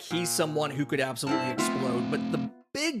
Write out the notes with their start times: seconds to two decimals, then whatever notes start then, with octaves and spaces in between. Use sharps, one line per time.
0.11 A#2
1.27 G2 C4 E4 A5
1.58 A3 B3 C4 F4 E5